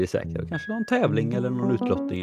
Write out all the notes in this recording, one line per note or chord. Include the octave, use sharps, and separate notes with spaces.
E2
G#6
D3
G3
G3
B3
C#4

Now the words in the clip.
det säkert. Kanske någon tävling eller någon utlottning